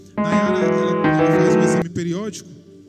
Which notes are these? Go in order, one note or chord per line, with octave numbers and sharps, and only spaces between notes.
G#3
G#3
F#3
E3
D#3
E3
F#3
A3